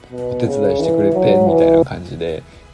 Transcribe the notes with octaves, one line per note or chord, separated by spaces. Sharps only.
B2
C#3
E3
F#3
E3